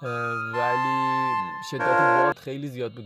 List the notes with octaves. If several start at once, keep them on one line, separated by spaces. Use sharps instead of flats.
D#6 F6
A5 C6
D4 F4 A#4 C5 C#5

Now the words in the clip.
ولی شدت باد خیلی زیاد بود.